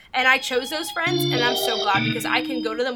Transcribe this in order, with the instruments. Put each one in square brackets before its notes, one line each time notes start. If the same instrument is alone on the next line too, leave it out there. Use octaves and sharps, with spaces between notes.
[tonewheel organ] G#5
C#3 D4 F4 F5
G4 A#4 D#5 E5 F#5 G5
B2 D3 A3 A#3 D#4
D#4